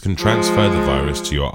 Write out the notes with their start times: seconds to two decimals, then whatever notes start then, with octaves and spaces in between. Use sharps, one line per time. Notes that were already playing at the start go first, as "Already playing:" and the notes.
0.20 F3 G#3